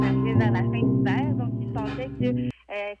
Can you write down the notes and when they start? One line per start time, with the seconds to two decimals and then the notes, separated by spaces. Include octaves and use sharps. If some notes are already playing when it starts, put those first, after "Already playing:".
Already playing: C2 C6
0.35 A#2
0.82 C2
1.27 A#2
1.74 C#2
2.20 B2